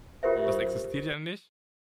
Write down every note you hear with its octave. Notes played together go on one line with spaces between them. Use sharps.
F4 G4 A#4 C5 E5